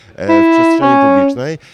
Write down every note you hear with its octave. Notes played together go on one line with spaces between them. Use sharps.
E4
C#4